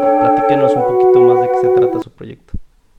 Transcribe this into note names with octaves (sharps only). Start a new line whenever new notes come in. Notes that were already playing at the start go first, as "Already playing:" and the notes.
Already playing: D4 A4 C#5 G5
F#4 B4 F#5
E4